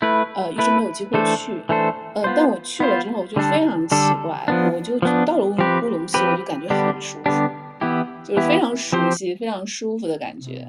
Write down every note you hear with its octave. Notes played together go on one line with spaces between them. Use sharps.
A3 E4 B4
A3 E4 B4
E3 A3 D4 A4 C5
E3 A3 D4 A4 C5
B3 F4 C5
B3 F4 C5
D3 G3 D4 A4
D3 G3 D4 A4
F3 B3 D4
F3 B3 D4
F3 C4 G4 B4
F3 C4 G4 B4
D3 G3 B3 D4 G4
D3 G3 B3 D4 G4
E3 B3 E4 G4
E3 B3 E4 G4
F3 C4 G4 C5